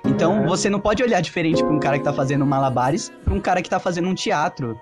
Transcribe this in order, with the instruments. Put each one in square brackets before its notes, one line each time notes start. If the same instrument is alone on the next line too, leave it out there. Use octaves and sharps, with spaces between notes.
[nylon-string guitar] C#3 F3 G3 G#3 G4 C#5
[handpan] B3 C#4 F4 G#4 C5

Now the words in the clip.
Então, Uhum. você não pode olhar diferente pra um cara que tá fazendo malabares pra um cara que tá fazendo um teatro.